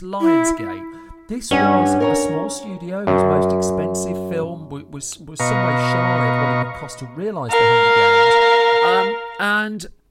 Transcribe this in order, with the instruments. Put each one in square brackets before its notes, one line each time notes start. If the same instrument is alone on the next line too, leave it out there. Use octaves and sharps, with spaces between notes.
[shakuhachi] E4
[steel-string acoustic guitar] G2 F#5 G#5 [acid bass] C#4
[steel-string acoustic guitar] A#4 C#5 A#5
[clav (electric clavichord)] F#2
[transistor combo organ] B2 B4 D#5 F5 A#5 C#6
[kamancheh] A#4 F5